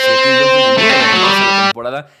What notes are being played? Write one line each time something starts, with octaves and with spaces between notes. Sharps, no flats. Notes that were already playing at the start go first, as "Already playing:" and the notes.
Already playing: C4
A3
C4
A3
F#3
G3